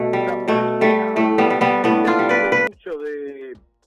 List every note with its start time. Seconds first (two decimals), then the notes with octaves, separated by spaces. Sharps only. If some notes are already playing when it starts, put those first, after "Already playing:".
Already playing: B2 A3
0.13 G3
0.48 B2 A3
0.81 G3 A3
1.16 A2 A3
1.38 G3 B3
1.50 G3
1.61 G3 B3
1.84 A2 B3 D4
2.07 D4 F4
2.19 G3
2.29 B4 D5
2.52 B4